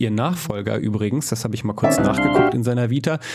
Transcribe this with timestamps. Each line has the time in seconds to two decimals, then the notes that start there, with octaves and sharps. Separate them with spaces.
1.84 D#3 C4 C#4 D5 E5
1.98 C2 D#4 B4
2.18 D4 F5 C6
2.35 F#4 G4 E5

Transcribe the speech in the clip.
Ihr Nachfolger übrigens, das habe ich mal kurz nachgeguckt in seiner Vita,